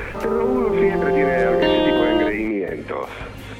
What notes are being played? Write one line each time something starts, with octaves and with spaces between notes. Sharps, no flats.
G3 A3 D#5
F3 G4
D#4